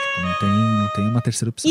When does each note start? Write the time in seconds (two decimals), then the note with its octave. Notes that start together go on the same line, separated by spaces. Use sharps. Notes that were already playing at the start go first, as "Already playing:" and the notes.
Already playing: C#5
0.26 D#5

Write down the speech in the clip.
Tipo, não tem, não tem uma terceira opção.